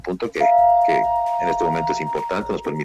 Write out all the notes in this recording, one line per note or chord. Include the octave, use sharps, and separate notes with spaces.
E5 F5 A#5